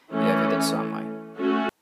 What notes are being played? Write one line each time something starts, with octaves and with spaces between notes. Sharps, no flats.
E3 A3 C#4
A3 C#4 F#4